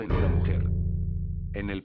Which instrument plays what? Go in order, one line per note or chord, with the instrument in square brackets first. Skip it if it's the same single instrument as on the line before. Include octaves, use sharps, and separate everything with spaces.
[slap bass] D1 F2 C#3